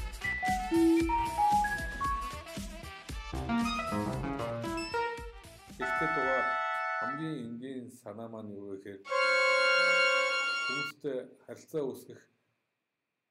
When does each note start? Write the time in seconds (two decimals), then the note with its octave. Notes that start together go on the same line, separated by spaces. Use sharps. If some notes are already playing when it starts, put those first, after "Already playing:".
0.24 B6
0.43 F#5
0.71 E4
0.97 D7
1.09 A#5
1.38 G#5
1.64 G#6
2.01 C#6
3.33 C2
3.49 A#3
3.65 D#6
3.79 E5
3.92 G#2
4.06 C2
4.23 C#3
4.39 A#2
4.64 E4
4.77 E7
4.94 A#4
5.81 E5 F#5 A5
9.10 C5 C#5 C#6 F6